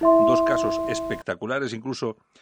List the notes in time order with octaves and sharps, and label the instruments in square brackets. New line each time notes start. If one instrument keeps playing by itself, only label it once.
[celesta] E4 E5 C6